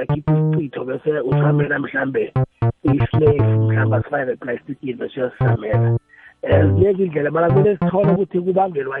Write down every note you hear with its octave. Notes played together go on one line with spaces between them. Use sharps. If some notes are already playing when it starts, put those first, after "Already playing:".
D3
D#3
D3
C3
A#2
C3
A#2
A#2
A#2
A2
C3
A#2
A#2
G2
C3
D3
F3
D#3
F3